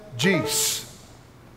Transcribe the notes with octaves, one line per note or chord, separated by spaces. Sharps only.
A4
D#4
A4